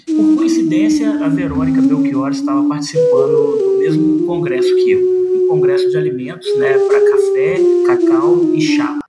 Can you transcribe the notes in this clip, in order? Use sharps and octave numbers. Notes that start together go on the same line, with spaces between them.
E4
D#4
E4
D#4
D4
C#4
C4
C#4
C#4
D4
B4
G#4
A#4
A4
G4
D#4
F4
F#4
G#4
G4
G#4
G4
F4
E4
F4
D#4
D4